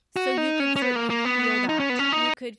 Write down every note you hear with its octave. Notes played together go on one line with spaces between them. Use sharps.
F#4
D#4
C#4
C#4
B3
A#3
A#3
B3
D#4
C#4
B3
C#4
D#4